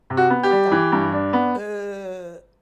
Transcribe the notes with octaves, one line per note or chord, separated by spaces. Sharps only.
C3
F#4
B3
G4
G3
E3
G2
D4
B3